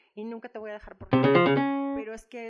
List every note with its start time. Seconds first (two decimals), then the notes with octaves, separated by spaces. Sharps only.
1.13 C3
1.24 C#3
1.35 F3
1.46 C#3
1.57 C#4